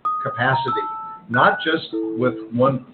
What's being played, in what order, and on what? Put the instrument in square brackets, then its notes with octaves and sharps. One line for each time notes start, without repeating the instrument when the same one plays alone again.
[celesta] D#6
A#5
A5 E6
F#6
E4 A4